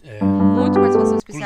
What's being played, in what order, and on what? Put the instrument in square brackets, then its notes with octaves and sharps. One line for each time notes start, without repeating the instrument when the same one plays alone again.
[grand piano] G2
G2
B3
G4
A3